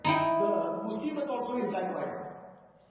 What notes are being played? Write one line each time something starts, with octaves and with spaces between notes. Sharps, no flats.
D#4 E4 G5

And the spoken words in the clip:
the musibat also is likewise.